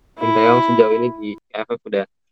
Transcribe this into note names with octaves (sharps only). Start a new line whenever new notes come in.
E4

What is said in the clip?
Sintayong sejauh ini di AFF udah